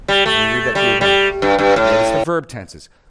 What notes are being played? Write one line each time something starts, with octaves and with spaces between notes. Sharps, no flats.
G3
A3
G3
G3
G2
G2
A2